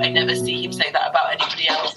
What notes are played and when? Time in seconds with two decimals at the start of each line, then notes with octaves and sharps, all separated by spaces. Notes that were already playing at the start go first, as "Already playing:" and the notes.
Already playing: B2 E5
0.14 F#3
0.40 B2
0.66 F#3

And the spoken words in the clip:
I never see him say that about anybody else.